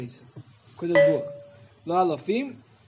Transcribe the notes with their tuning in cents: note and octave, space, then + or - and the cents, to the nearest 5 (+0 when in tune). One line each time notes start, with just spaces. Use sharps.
D5 -40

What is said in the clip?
isso, coisas boas. Lo alafim,